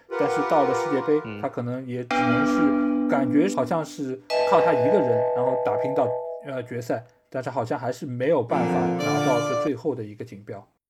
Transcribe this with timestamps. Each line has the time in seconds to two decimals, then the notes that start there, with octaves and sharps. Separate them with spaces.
0.11 F4 G4 A#4 B4 F#5
2.11 B3 D4 B4
4.30 B4 D#5 E5 G#5 A5
8.50 A#2 D3 F3 C4 F4
8.99 D3 F4 D5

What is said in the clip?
但是到了世界杯，他可能也只能是感觉好像是靠他一个人，然后打拼到呃决赛，但是好像还是没有办法拿到这最后的一个锦标。